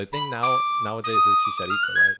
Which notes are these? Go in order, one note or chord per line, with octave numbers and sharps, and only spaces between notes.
B5
D6
D#6
D6
D#6
F6
F#6
G#6